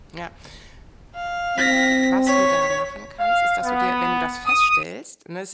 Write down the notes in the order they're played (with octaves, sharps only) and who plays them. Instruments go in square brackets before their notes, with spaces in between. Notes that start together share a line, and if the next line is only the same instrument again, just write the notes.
[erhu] F5
[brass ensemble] C4 [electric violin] A#6 B6
[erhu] C#5 [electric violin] B6
[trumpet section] F5
B3
D#6